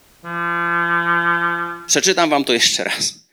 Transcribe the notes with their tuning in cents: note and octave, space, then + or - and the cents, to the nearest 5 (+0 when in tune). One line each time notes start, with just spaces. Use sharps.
F3 -35